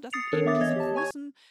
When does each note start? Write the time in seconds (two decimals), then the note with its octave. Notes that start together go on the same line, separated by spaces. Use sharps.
0.13 D#6 A6 C7 C#7 F7
0.33 D#3 D4 A4 A#4 C#5
0.46 B3 E5 D6 D#6 A6
0.61 E3 C#5 D#5 G#6
0.76 G4 A5
0.95 C#5 G#5 C#6 G#6